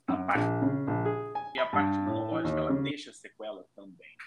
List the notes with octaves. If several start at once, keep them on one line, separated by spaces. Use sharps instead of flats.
F#2
A#1
C#3
A#1
G#4
G#5
B5
G2
A2
E3
D#2
C#3